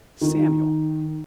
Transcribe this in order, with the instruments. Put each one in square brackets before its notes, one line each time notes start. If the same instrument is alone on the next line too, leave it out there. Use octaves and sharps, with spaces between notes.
[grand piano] D#3